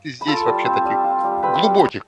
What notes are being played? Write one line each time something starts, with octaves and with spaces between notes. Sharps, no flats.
B5
F4 A4 A5
G3
C4
G3
F4
G3
C4 B4 B5
G3